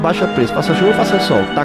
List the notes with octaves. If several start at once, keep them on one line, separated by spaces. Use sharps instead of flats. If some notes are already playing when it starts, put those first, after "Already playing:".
Already playing: D#3 G#3 B3
F5
E3 G3 A#3 D4 F#5
F#5